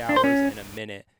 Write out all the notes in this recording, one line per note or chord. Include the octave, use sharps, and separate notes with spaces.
D4
C5
C#4